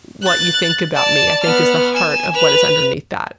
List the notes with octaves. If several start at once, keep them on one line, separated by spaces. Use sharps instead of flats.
F#6 A6
D5 A5
B3 F6
G#5 E7
B4 F7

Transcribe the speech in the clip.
what you think about me i think is the heart of what is underneath that